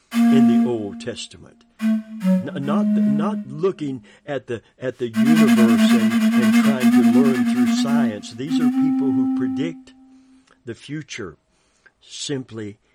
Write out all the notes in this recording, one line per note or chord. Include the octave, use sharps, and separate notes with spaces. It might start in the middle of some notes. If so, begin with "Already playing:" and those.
A#3
A3
F#3
G#3
A3
A#3
A3
A#3
A3
A#3
A3
A#3
A3
A#3
A3
A#3
A3
A#3
A3
A#3
B3
A#3
B3
A#3
B3
A#3
B3
A#3
B3
A#3
C4
B3
C4